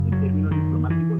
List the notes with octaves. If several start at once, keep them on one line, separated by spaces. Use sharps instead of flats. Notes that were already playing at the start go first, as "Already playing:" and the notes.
Already playing: F#2 C#3
F#3
D#3
E3